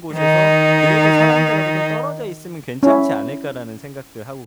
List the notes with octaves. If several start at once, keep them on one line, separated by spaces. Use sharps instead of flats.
D#3 D#4
C#4 E4